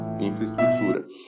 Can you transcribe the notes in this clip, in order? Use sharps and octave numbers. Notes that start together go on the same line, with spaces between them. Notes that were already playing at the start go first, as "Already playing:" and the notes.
Already playing: A2 E3
B2 E5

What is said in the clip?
infraestrutura,